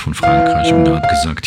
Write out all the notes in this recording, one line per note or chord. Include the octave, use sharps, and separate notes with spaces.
E3 F5
E3
F5